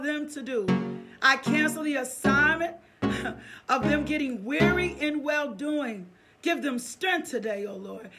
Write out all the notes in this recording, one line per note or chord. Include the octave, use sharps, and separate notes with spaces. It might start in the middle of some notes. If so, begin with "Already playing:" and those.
C#3 F#3 A#3
C#3 F#3 A#3
C2 A#2 G#3 C#4 F#4
C2 A#2 G#3 C#4 F#4
C#2 C#3 G#3 D#4
C#2 C#3 G#3 D#4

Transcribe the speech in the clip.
them to do. I cancel the assignment of them getting weary in well doing. Give them strength today, O oh Lord.